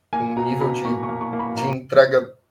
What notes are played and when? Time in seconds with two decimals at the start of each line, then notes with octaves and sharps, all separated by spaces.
0.13 A#3 G#5
0.36 B2 A#5
0.61 B2 B5
0.85 A#3 C#6
1.03 C#6
1.09 A#3
1.21 C#6
1.33 A#3
1.39 B5
1.57 A#3 A#5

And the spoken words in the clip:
Com um nível de, de entrega